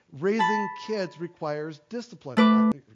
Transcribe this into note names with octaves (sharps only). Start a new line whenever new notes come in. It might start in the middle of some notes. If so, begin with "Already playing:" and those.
A5 B5
A3 B4 D6